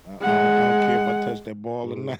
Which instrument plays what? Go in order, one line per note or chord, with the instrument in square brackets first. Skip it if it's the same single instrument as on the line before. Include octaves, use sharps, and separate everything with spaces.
[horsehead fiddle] G#3 F#5